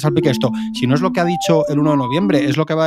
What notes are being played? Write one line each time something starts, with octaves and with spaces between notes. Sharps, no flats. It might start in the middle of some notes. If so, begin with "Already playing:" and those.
F4
A3
B3
G5
D5
C#4
B5
D4